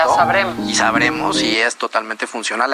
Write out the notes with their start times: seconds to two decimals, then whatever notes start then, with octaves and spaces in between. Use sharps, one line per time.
0.10 G#5
0.20 A#2 G5
0.58 G#3 D#4
0.95 D#3
1.34 G3 C4 D#4